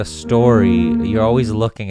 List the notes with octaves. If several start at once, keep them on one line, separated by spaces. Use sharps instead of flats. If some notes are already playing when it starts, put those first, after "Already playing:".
Already playing: D#2
A#3